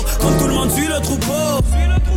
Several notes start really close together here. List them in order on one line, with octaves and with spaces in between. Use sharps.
A3 F3 F#3 D#4